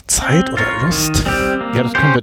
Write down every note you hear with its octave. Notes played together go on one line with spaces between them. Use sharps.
C4
F4 A#4 C#5
D#3
G3 C4 G4
A#3
C#4 G4 C5